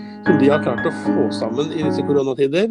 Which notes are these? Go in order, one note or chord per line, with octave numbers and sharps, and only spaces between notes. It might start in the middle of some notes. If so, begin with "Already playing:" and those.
Already playing: G#3
G#2 G#3 D4 G#6
F#6
G#6
G#2 G#3 D4
G#2 F#3 C#4